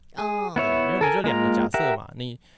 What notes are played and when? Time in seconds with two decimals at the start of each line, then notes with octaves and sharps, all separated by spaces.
0.18 G#4
0.56 B3 E4 C#5 E5
1.01 A4 A#4 G#5
1.24 G#3 A#3 F4 A#5
1.74 G4 A#4 E5 F#5